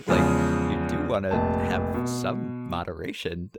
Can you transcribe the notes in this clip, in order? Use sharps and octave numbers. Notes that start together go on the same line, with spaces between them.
E2 C#3 F3 G#3
F1 A#1 A5
B2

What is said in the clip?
Like you do want to have some moderation